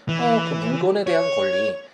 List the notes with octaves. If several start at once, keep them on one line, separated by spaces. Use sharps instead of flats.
E3
C#5